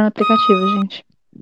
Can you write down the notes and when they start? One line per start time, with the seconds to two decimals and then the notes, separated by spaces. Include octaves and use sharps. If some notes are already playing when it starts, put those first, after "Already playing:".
0.21 D#6